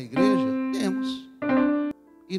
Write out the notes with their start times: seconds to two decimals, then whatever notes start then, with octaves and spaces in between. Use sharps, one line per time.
0.16 C4
1.42 D4
1.49 C4
1.57 D4